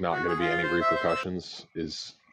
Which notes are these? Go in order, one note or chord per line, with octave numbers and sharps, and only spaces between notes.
F#4
G#4
F4
C5
E5
C5
E6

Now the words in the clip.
not going to be any repercussions is